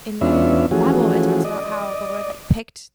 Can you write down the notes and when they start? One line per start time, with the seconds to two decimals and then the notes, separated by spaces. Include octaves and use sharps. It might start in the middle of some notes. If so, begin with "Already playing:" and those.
0.21 E2 B3 C#4 D4 F4 E5
0.71 E3 F3 A3 C#4 F#4 G#4
1.45 D5 D#5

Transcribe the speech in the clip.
in the bible it talks about how the lord like picked